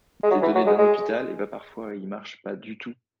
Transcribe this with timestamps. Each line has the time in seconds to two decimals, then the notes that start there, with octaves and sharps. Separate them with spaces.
0.23 G#3
0.31 F#3
0.42 E3
0.55 F#3
0.67 G#3
0.78 G#3